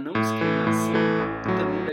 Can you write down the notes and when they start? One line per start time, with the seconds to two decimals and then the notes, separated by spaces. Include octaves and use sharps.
0.15 A2
0.41 E3 A3
0.67 A2
0.94 E3 A3
1.19 A1
1.45 A2 F#3